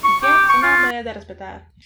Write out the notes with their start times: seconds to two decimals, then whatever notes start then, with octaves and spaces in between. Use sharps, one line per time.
0.04 C#6
0.23 G4
0.49 C#6
0.63 F4